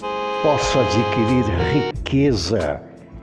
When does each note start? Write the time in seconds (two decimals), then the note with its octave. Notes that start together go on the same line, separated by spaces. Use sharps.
0.02 G#4 C5
1.58 F#4 A#4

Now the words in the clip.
posso adquirir riqueza